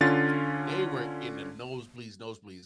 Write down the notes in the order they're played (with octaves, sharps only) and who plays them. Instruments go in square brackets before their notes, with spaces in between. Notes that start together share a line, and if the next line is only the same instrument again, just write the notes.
[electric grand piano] D3 C#4 F4 A6